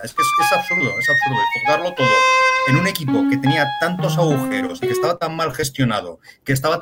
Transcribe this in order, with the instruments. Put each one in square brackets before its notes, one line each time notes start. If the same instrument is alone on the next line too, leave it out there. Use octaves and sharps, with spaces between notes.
[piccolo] D6
G#5
C7
C7
A#6
G#5
A#5
C#7
G#5
[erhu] C5
[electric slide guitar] C#4
G#5
D#3
C4
F#4